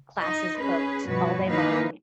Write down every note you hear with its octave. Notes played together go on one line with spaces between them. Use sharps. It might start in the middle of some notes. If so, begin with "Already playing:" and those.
D#4 D#5
C#4 G#4 B4
G2 B2 F3 F#4 B4 C#5
D#3 A#3 D#4 E4 B4 F5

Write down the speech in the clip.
classes booked all day long